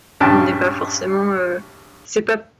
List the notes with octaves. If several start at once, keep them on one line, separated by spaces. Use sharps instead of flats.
A#1 G2 C#3 G5 A5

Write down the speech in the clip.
on n'est pas forcément. Euh, c'est pas,